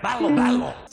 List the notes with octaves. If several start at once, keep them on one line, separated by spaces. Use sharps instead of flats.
E4
D4
B3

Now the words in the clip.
Bello, bello!